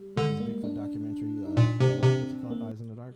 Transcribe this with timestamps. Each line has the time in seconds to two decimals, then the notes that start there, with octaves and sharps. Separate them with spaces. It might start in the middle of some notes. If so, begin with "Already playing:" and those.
Already playing: G3
0.16 D3 G#3
0.40 A#3
0.64 D4
1.45 D#4
1.56 A#2 D4
1.80 C3 C4
1.89 D4
1.98 C4
2.03 C3
2.50 A#3